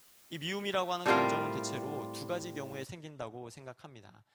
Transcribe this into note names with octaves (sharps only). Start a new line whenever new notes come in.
A2 G3 C4 F4 A#4 F5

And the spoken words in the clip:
이 미움이라고 하는 감정은 대체로 두 가지 경우에 생긴다고 생각합니다.